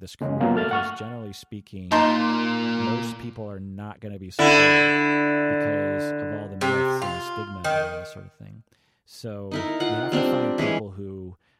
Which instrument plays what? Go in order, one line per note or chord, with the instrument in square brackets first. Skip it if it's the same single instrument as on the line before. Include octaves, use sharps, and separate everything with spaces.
[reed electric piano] E2 C#3 G#3
B2 F#3 A#3 F4
A3 F6 A6
F#5 C#6 F6
[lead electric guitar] A#2 A#3 [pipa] D#4 A5 C6
[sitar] D3 E4
[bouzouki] C3
F4
D#3
[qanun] D#4 E4 A#4
F4 F#5
G3 C4 D4
E3 G#3 C#4 G#4